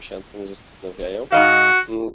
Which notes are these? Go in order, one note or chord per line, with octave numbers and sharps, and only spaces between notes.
G#2 F#4 D#5 F5